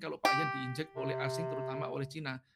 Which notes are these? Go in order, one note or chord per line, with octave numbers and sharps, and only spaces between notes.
G4
C3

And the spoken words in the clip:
kalau Pak Yan diinjek oleh asing terutama oleh Cina,